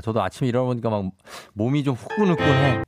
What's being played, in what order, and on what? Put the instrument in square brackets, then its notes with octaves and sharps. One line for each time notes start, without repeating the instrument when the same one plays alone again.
[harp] A4 G#5 G#6
[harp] E2 G2 C3 [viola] C4 D#5